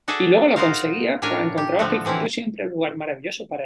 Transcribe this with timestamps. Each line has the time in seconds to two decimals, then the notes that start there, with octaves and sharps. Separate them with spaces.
0.08 F#4 G#4 A4 D5 E5
0.56 D#4 F4 F#4 A#4 C5 F5
1.22 A2 C#4 D4 A#4 C#5 G#5
1.58 G4
1.79 D3 F3 A3 F#4
2.05 D3 E3 C4 C#4 E4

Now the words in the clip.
Y luego lo conseguías, pues encontrabas que el futuro siempre es un lugar maravilloso para